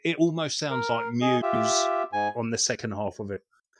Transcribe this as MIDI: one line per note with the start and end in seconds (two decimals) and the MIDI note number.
0.71 1.08 70
1.21 1.37 68
1.21 1.37 75
1.42 2.03 65
1.42 2.03 67
1.42 2.03 76
2.13 2.28 44
2.13 2.28 80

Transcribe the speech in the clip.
It almost sounds like Muse on the second half of it.